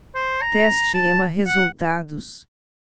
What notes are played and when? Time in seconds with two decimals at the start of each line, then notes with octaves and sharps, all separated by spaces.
0.15 C5
0.42 A#5
0.95 A5
1.47 F#5